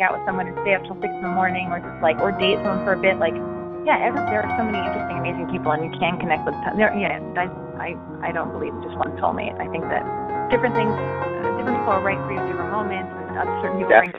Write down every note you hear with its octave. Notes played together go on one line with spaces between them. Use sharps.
C#2 G#4
C#2
A#4
C#3
A#4
F3
F3
F3
F#5
F3
F5
G#2
C2 F#5
C2
C2
A#2
D#2 F5
F#3
D#5
D#2
D#5
D#2
F3
G#2
F3
F3
F3
F3
F3
G#2
F5
F2 F#5
F2
F#5
F#3
F2 F5
D#5
C2 F5
C3
C3
C3
C#3 F#5
F#3
D#2
D#2
F2 G#5
F2 G#5
D#3
F#5
F2 F5
D#3 D#5
F#3
C#2
C#2
F2
F2
D#3
F2
F#2
F3
F3
F#2
F#3
F#3
F#3
F#3
C2 G#4
C2
G#4
C2
G#4
C2
C#3 A#4
C#3
A#4
F#2
C5
C#3
F3 C5
G#2
A#4
G#2
G#4
G#2
F2 C5
C#3
C#3
F#4
F3
F#2
F#2
F#2
F#3
F#2
G#4
F#3 A#4
F#2 C#5
A#4